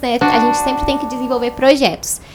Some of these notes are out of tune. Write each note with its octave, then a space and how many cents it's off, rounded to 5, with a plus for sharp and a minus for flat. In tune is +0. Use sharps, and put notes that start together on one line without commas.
D4 +5 F#4 +0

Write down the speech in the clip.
né, a gente sempre tem que desenvolver projetos.